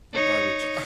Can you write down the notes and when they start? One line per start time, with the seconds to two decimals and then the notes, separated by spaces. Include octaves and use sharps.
0.13 D#4 C#5